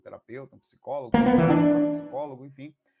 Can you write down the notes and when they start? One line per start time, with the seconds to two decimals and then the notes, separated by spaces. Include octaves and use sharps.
1.14 A#3
1.26 B3
1.38 E3
1.50 D4